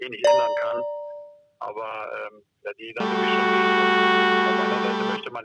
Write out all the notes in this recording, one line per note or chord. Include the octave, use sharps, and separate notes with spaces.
D5 A#5
G3 A3 F#4